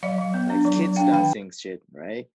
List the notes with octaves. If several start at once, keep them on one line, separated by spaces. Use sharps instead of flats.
F#3 D#5 F5
F#3
B3
D4
F#3
F#3
D4 F5 G5
D#3 G5